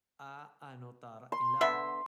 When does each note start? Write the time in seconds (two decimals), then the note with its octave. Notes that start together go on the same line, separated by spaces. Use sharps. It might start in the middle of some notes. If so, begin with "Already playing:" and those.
1.32 C6
1.61 D3 B3 E5